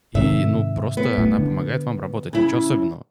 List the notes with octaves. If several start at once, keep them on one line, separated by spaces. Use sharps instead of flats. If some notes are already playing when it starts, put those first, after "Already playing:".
G#2 C3 D#3 E5
B3
A2
D3
C#3 E4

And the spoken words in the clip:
И, ну, просто она помогает вам работать, ничего особенного.